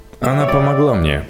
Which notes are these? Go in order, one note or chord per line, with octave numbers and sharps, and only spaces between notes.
E5
G5
C#5
D5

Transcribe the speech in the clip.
Она помогла мне